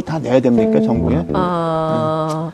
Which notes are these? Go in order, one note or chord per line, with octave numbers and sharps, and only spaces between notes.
A3
E2
D2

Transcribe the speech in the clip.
다 내야 됩니까, 전국에? 아,